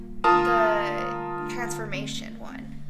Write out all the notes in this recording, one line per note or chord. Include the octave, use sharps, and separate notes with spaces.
F4 A#4 A5 D#6 F6